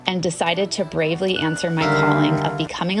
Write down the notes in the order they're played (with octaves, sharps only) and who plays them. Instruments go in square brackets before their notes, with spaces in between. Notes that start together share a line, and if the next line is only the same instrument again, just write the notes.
[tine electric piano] F#6
[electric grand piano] D3 D#3 G3 [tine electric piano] A#4 E5 F5